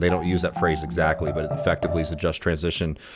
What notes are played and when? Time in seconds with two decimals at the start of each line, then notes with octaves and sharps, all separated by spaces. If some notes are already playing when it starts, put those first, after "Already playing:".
0.09 F#5 G#5
0.26 F3
0.56 F3 F5 G5
0.88 F3
1.04 C#5 D#5
1.19 F2
1.27 D5 E5
1.50 C#3 D5 E5
1.82 F2 D5 E5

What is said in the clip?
They don't use that phrase exactly, but it effectively is a just transition